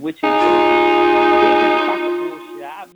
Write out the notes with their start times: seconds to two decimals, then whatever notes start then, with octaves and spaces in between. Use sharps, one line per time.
0.24 D#4 G#4
0.39 F4